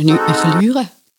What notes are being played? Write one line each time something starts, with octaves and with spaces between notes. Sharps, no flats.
G#3 C4 D#4 F#4 A4